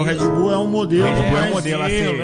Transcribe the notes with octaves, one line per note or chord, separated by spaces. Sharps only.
A2 C#3 D#4 E5
A#3 D4 B4 F5